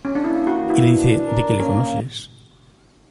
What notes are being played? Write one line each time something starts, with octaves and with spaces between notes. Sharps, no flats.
C#4
D4
A#3 E4
F#4
E3
E4
D4
A#4
A#3 C#4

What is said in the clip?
Y le dice, ¿de qué le conoces?